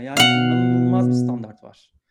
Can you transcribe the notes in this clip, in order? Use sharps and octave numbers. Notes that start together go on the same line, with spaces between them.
B2 F5 F#5